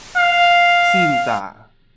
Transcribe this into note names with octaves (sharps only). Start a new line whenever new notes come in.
F5